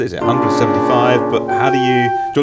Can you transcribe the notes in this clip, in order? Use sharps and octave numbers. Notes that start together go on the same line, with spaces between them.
A#2 C#3 D4 F4
F#4 G5